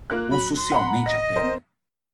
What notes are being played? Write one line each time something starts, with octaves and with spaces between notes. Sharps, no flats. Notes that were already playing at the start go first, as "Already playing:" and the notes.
A#3 F4 F#6
F#3 B5
C6
F#5 A#5 B5
D#5 A#6
C4 A#4 C5